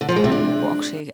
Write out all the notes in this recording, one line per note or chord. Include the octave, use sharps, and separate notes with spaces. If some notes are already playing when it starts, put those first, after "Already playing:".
D3
F3
G#3
C3
D4